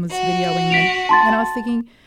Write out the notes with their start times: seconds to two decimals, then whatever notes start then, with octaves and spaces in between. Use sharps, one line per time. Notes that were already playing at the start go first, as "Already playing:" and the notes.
0.10 F#4
0.70 B6 D7 F7
1.09 A5 C6 A6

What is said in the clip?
was videoing it. And I was thinking,